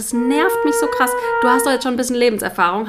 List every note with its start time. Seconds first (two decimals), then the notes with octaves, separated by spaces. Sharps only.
0.14 A#4
0.85 B4
1.21 A#4